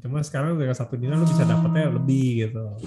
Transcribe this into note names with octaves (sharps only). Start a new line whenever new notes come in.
E3 D#4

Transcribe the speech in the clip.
Cuma sekarang dengan satu dinar lu bisa dapetnya lebih gitu.